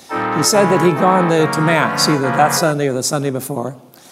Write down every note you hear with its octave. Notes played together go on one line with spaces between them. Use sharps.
A#2 G3 C4 D#4 A4
C#3 E3 G#3 C#4 E4 A4
E3 A3 C4 D#4
C#3 F#3 A#3 D#4 A#4
D3 F3 A3 C#4 B4
C#3 F3 A#3 B4